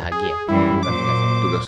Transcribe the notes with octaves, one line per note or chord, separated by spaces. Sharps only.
G#4
F#2 E3 G3 E4
A#2 F#3 C5 D6